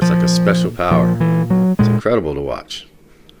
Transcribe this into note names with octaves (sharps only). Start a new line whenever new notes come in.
A#2 F3
A#2 F3
E3
F#3
A#2 G#3